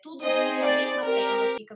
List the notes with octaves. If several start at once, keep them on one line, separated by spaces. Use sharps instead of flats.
C4 D#4 G#4 D#5
D5
C4 G4 A#4